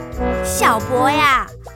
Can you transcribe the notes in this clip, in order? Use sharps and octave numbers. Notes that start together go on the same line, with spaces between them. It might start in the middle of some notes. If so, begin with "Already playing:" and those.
Already playing: B2 E3
D3 F#3 B3
A2 D3 B3
D4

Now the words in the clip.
小博呀。